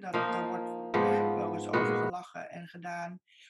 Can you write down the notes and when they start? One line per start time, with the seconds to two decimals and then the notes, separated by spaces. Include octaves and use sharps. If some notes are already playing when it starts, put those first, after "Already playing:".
0.14 F3 A#3 D#4
0.94 G#2 F3 B3
1.73 A#2 G#3 B3 F#4